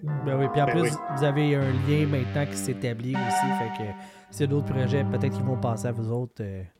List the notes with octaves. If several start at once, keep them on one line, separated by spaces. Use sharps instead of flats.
G#2 A5
A#2
G#3 B3 F4 G4
E4 F4 C5 E5
G#2 D#4 F#4 C#6
G2
G3 F#5 A#5
G#2 G3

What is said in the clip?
là. Ben oui, puis en Ben plus, oui. vous avez un lien maintenant qui s'établit aussi. Fait que s'il y a d'autres projets, peut-être qu'ils vont passer à vous autres euh,